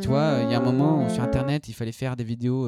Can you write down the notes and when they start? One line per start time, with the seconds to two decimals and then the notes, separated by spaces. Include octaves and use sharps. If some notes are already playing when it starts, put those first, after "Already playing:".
0.05 A3
0.28 C#4
0.51 C3
0.74 F3
0.96 A3
1.19 C#4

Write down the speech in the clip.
tu vois, il y a un moment où sur internet, il fallait faire des vidéos